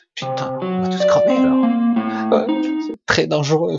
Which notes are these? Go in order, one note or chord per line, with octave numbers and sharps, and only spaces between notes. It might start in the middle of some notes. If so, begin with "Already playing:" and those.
C3
F#3
D5
C4
A#3
A2
D#4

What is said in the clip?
Putain, on va tous crever alors c'est très dangereux.